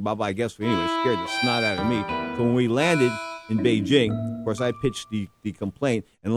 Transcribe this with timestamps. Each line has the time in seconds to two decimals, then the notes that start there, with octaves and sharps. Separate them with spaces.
0.64 E4
1.27 G5
1.78 E2 D#3 G3 D#5
2.09 B3 E4 A#4 B4
2.79 E4 F#6 D7 D#7
3.58 F3 C#4 D#4 E4
4.07 A2 A#3 E5
4.58 D6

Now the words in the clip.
blah blah. I guess but anyway, scared the snot out of me. So when we landed in Beijing, of course, I pitched the the complaint, and